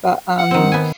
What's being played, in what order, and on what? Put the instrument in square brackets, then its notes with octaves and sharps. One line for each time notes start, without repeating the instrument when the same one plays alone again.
[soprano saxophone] F#5
[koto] D#3 C4
B3 G#5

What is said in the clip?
But um,